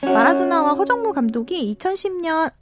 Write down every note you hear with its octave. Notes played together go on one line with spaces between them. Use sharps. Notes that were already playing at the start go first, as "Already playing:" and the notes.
C#4 F#4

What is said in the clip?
마라도나와 허정무 감독이 2010년